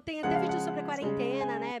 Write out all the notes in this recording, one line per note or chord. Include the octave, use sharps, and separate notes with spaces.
C#3 F3 G#3 F#5
F5
F#5
C#3 G#3
G#5